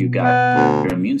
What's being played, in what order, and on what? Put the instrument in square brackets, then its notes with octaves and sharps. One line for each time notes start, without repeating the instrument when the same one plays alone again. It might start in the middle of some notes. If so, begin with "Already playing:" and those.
Already playing: [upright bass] B2
[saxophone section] B3
D2